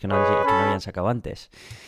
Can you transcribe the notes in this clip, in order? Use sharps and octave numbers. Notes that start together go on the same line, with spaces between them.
G#4 B4 C#5 D#5
C#4 A4 B5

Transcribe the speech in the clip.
que no, han- que no habían sacado antes.